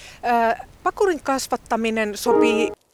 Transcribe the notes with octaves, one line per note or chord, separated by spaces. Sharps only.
D#4 G#4 A#4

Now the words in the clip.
Ää, pakurin kasvattaminen sopii